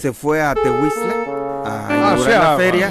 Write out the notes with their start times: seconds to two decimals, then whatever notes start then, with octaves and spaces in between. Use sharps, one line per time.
0.56 G#4 A4
0.96 A#3
1.26 C#3
1.90 B2 D4